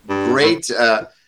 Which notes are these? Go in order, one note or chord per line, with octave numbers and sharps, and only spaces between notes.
G2
A2